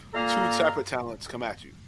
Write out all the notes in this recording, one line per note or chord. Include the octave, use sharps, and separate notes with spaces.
A#2 A#3 A4 F5 A#5